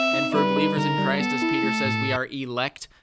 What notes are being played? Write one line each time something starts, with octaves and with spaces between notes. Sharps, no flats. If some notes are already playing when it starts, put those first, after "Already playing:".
Already playing: C4 E5
D#4
G3 B4
D#4
D3 A#4
G3
B3 A4
E4
A3
A2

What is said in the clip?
And for believers in Christ, as Peter says, we are elect